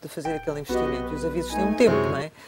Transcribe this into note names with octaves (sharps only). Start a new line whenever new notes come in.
D#1 G5
B1 B3 F#4 G4 D#5
B4
A3 D#4 G#5
F#2 C3 E3 F#3 G#3 G#4 C#5